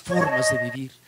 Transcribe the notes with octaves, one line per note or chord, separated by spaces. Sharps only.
C#5
D#5
C#5
A5
D#5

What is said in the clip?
formas de vivir,